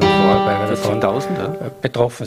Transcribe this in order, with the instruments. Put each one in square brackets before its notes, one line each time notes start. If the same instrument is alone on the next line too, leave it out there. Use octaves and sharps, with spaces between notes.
[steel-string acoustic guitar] G3 G4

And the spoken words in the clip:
und Vorarlberger davon ja? betroffen